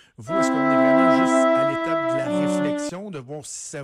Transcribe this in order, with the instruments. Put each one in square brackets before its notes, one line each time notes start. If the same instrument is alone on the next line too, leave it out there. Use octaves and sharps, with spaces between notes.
[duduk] C4 [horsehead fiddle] E4 E5
[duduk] F#3 [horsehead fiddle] D4